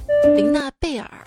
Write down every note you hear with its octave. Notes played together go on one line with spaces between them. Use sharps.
D5
D4